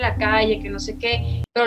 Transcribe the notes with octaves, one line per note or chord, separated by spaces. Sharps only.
E2 G2
D#1 C4 D4
E2 A#2